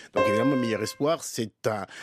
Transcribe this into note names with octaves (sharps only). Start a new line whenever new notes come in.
C5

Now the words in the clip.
Donc évidemment, le meilleur espoir, c'est un,